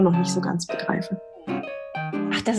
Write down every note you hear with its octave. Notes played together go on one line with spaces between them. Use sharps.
C#3 F#3 A5
A#4 C5 D#5 E5
G2 C3 C#4 F4 F#4
C#5 D#5
D#3 G5
F3 F#3 G#3 D4 G4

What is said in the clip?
noch nicht so ganz begreife. Ach, das